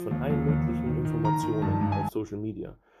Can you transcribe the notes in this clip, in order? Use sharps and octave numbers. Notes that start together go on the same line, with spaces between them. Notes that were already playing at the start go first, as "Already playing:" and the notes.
Already playing: F3
D#2
D#2
D#2
F3
D#3
D#3
D#3 A#5
D#3
G2 A5
G2
G#5